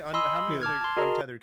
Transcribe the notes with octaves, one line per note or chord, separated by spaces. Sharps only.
D#5 G#5 B5 C6 D#6 E6
A5 D6 F6 G#6
A5 C6
F#4 G#4 A#4 D#5 A#5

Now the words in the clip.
un- how many Yeah. other untethered